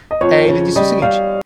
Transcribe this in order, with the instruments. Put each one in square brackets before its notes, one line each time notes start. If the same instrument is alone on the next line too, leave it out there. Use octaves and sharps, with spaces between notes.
[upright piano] D#5
[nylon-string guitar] F2 [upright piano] C#5
[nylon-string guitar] C#3
[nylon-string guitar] G3 [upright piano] D#5
[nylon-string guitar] G3 [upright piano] F5